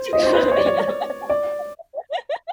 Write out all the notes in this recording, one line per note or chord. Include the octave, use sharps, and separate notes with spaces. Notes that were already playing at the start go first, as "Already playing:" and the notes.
Already playing: C5
D#5
C5
B4
C5
C#5
D5
C#5
D5